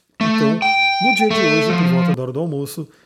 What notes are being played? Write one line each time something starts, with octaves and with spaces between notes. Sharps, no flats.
A3
G5
A3
F3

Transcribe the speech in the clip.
Então, no dia de hoje, por volta da hora do almoço,